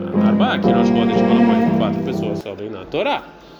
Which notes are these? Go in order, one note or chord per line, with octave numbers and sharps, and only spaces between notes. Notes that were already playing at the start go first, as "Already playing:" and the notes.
Already playing: G2 F3 C4
G2 F3 G#3 C4
C2 A#2 G3 A#3 C4 F4
C2 A#2 G3 C4 F4
G2 E3 G3
G2 E3 G3